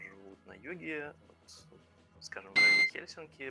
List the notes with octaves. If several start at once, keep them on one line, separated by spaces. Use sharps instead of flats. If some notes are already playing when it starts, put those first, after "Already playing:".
C7